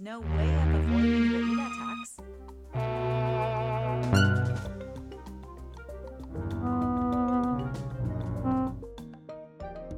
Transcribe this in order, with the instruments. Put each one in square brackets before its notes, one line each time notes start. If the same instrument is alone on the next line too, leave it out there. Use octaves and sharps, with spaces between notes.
[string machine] D#2
A#3
D#6
[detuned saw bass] B2 [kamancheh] A3
[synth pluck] G2 F6 F#6
[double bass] G1 E2
[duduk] B3
[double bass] E2
B1 C#3
A#1 F#2
[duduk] C4